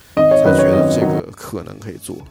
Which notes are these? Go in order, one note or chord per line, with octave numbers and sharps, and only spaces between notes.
G#1 D#5
C#5
F#2 D#3 F#3 B4
C#5
G#1 D#5
D#3 F#3